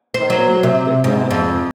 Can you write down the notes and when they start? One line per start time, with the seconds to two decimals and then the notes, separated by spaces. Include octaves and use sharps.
0.14 C5
0.30 F#3
0.63 C3
1.04 G#2
1.31 F2